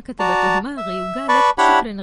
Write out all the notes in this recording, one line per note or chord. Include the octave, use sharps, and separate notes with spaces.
F#4 D5 A5 A#5
E5
B4 D5 A5 B5 C#6
D4 E4 G4 C#5 F#5 B5